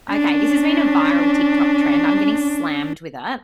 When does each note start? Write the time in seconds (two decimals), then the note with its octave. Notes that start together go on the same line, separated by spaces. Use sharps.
0.11 C#4 D4